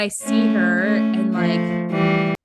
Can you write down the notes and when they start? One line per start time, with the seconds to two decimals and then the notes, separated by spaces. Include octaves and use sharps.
0.23 A3 C#4
0.79 A3 C#4
1.34 F3 A3
1.91 E3 G3